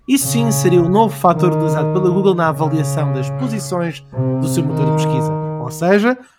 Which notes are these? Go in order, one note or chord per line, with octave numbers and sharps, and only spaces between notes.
C#3
D#3
C#3
C3
D#3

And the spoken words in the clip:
Isso sim seria o novo fator utilizado pela Google na avaliação das posições do seu motor de pesquisa. Ou seja,